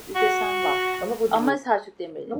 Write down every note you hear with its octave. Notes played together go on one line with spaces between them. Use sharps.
F#4